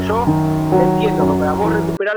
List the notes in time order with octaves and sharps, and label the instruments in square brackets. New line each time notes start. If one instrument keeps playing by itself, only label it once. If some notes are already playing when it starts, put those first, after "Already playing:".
Already playing: [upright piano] F#2
D#3
F#3
F#2
E3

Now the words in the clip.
yo entiendo que para vos recuperar